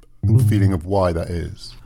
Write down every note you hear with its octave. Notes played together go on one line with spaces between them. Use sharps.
G2
A2
C3
G#2